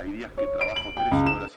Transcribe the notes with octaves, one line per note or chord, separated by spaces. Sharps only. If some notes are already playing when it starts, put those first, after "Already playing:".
C#5
D7
F#7
G5
C#2
E7